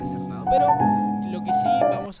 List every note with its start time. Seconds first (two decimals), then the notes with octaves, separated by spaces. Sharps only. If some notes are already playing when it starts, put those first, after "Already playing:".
Already playing: F#2 C#3 F#3 B3 D4 G#5
0.47 F#5
0.57 F#5
0.68 A5
0.79 G#2 G#3 B3 D4 G#5
1.48 F#5
1.65 F5
1.81 D5